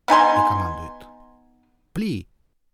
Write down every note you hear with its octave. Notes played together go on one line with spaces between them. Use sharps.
B3 D#4 G#5 C6